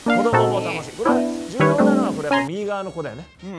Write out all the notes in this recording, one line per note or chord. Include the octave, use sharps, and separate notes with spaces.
A#3 D4 F5
A#2 C4 D#4 F#4 A4
B3 D4 E4
D#3 G3 E4 B4 C#5
G3 A3 C4 D4
C#4 G#5 A#5 C6